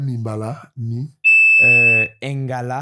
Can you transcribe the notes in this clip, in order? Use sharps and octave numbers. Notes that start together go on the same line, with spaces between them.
E7